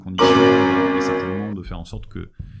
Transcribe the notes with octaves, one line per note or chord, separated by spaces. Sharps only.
G#1 F#3 C#4 A#4 D6 F#7